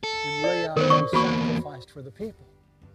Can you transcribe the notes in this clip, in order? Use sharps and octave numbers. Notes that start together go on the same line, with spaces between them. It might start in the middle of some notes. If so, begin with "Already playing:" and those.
A4
D5
D#3 B3 A#4 C5
D5 C#6
E2 A#3 F#4 B5 C#6